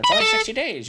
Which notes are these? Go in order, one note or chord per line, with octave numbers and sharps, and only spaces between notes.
B5
D#5
A4